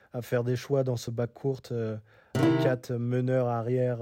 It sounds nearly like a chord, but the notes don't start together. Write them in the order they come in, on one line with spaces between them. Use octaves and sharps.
C3 D#3 E4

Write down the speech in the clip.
faire des choix dans ce bac court euh, à quatre meneurs arrière.